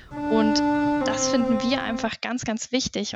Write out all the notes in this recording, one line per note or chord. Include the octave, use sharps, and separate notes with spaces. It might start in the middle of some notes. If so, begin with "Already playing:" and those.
D4
C4
C4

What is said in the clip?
Und das finden wir einfach ganz, ganz wichtig.